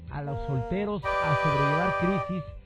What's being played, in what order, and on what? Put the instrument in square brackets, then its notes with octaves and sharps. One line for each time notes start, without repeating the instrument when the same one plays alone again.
[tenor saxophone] A#3
[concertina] G4 D#5 G5 [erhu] B4 [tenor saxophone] D5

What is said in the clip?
los solteros a sobrellevar crisis